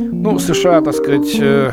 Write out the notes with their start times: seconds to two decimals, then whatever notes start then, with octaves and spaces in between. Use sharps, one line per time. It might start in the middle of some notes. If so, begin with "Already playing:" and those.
Already playing: A#3 C4
0.12 F3
0.31 C#4
0.52 G4
0.72 D#4
0.94 A#4
1.13 D4
1.34 A3